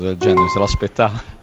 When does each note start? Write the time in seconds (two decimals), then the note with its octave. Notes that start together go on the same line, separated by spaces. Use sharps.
0.21 F#4
0.37 C6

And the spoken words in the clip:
del genere, se l'aspettava?